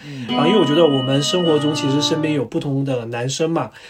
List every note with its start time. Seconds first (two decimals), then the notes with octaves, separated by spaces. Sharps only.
0.29 G#3 B3 D#5 F#7
1.43 A#2 D4